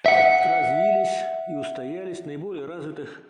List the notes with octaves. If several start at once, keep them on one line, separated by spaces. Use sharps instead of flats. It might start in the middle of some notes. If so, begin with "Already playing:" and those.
E5 F#5